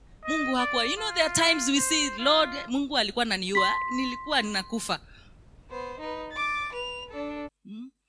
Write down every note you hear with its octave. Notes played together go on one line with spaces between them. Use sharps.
D#5
D5
F4
C5
F4
C6 B6
B3 C5
D#4 B4
D6 A6
B4 F7
D4 A4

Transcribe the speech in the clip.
Mungu hakuwa. You know, there are times we see, Lord, Mungu alikuwa naniua, nilikuwa ninakufa. Hmm?